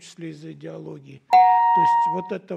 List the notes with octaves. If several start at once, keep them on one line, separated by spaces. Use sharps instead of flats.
F#5 A#5